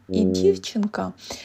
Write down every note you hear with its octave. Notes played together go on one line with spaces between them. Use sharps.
F#2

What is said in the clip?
І дівчинка,